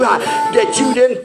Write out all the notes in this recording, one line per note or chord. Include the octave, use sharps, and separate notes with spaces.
A#3
D4
A4
E3
A3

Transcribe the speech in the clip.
that you didn't